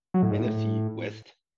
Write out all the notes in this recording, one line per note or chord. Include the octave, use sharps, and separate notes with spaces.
F#3
A2
G#2
A2